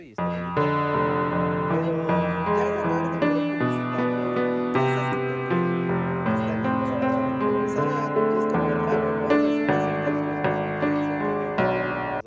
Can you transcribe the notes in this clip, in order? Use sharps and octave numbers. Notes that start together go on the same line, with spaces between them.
F2
D3
F1
F2
E3
F2
G#3
E3
D4
B2
B3
B3
C3
C3
F3
F1
A2
C4
C4
G#3
D3
A3
E2
A3
D4
G#1
D4
G#1
D4
G#3
B1